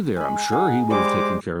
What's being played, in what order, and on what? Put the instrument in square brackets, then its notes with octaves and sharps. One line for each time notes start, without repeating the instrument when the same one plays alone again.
[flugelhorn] G#3 [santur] G#5 B5
[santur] D#4 G#4 G#5 [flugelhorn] F#5
[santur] G3 [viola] G#3 D6 [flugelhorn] C5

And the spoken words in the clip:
there? I'm sure he would have taken care